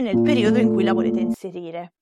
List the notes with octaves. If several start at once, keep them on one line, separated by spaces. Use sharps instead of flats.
A#2
A3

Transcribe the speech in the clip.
nel periodo in cui la volete inserire.